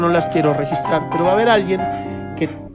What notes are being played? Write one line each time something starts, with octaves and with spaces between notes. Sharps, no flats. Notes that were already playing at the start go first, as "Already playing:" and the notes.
Already playing: G2
F5
C3 D#5 G5
F5
C3 D#5 G5
C3 F5 G#5
G5 B5
C3
G5 B5
C3 F5 G#5
C3
G2 F5 G#5
G2
D#3